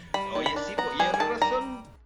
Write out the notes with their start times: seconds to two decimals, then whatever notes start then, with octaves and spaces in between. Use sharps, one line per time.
0.14 G3 B5
0.35 D#3
0.46 B5
0.56 D4
0.78 B3 A#5
1.00 G3 G#5
1.14 G#5
1.20 D#3 A5
1.42 G3 A#5